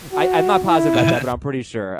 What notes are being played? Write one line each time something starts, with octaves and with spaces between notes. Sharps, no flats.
F#4
E4